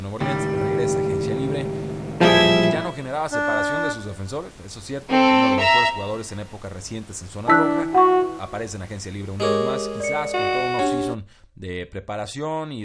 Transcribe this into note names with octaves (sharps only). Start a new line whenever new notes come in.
C#2 A2 D#3 G3
A1 A#2 F3 G3 E4 G#4 E5
D4
C4 A4
E5 A#5
E3 D4 A5 E6 F#6 B6
F#4 F#5 C#6
G#3 G4 A#4 C#5 D6
D5 C#7
F#4
C#4 D4 G4 F#5